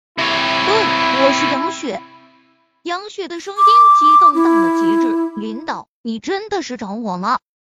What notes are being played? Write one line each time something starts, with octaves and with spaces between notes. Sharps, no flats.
C3 E4 C#5
D6
E4